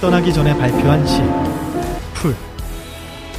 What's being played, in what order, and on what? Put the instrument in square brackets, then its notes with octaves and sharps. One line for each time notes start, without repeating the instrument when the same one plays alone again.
[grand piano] D#2 D3 F3 A#3
D#2 D3 F3
F1 F2 C#3 F3 C4
F1 F2 C#3 F3 C#4
D#4
D#2 D#3
D#3 F4